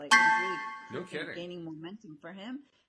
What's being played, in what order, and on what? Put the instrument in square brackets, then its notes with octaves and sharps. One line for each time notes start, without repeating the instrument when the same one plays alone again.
[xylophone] A5 C#6 G6 A6 B6 C7